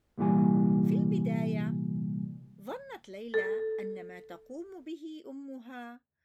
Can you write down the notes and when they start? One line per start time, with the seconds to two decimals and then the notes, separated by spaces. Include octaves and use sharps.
0.18 C2 A#2 E3 G3 G#5
3.34 A4